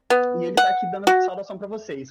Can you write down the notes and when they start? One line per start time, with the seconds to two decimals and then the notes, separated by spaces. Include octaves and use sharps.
0.10 B3
0.57 F#5
1.07 F#4